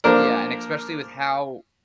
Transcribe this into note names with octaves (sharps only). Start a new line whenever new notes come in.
F3 A#3 D4 A#4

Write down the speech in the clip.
yeah, and especially with how